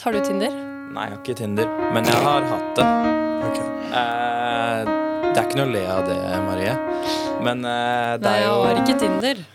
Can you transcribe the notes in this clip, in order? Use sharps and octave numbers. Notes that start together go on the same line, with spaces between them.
C#4
D#4
F4
D#4
F4
D#4
A#3
D#4
C#4
C#4
D#4
F4
C#4
D#4
D#4
F4
D#4
C#4
A#3
C4
C#4
D#4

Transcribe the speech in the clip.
Har du Tinder? Nei, jeg har ikke Tinder. Men jeg har hatt det. Okay. Eh, det er ikke noe å le av det, Marie. Men eh, det Nei, er jeg har ikke Tinder.